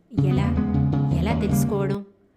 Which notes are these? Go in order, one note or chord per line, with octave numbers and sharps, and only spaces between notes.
C#3 C#4
B3
E2
A#3
E2 G#3 B3
C#3
C#3
D#2
D#2 A#3
G#3
C#3 G3 A#3
C#3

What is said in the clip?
ఎలా? ఎలా తెలుసుకోవడం?